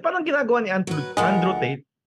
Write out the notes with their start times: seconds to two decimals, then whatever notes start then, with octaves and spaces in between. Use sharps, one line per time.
0.87 F#3 B4
1.17 D2 F3 G#3 A#4 F#5